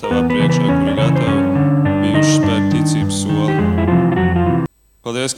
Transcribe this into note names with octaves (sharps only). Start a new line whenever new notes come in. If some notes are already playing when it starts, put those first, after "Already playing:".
A#4
E2 B3 B4
B3 B4
C#3 E3
B3 B4
E2 C#4 C#5
D5
C#3 E3 C#4 C#5
C5
G2 C#4 C#5
D3
G2 D4 D5
D3 D#4 D#5
G2 D4 D5
D#3
G2
D#3
G4
F2 G#3 G#4
E4
C3 E3 F3 F4
F4
F2 F#3 F#4
F3 F4
C3 E3